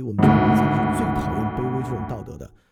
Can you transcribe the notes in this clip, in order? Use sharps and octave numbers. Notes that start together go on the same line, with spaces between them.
G#1 D2